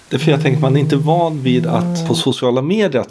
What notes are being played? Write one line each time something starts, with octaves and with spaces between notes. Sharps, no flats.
D#3
E3
F3
E3